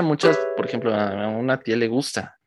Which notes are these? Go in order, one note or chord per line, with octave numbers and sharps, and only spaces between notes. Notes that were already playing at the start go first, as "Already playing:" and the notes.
G4 G#4 B4 C#5 E5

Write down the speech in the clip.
a muchas, por ejemplo, a una tía le gusta.